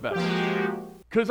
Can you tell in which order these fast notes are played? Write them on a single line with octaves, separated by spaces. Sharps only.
G4 F3 A#3 G#3 F#4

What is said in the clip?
better. Because